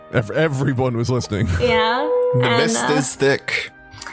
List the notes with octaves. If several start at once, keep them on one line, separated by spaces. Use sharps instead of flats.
B4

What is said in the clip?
Everyone was listening. Yeah, The And, mist uh, is thick.